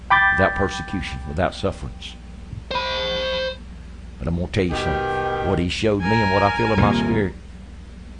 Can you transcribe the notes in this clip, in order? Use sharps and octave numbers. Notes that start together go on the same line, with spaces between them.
G5 B5 D6 G6 A6
C5 B5
B2 D#3 G4
A#4 G#5
D#1 C2 A#3